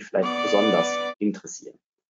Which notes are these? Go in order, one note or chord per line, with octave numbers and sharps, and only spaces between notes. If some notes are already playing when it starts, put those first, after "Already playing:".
B3 D5